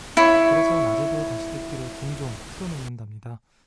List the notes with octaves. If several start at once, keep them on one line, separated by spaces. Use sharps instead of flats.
E4 C#5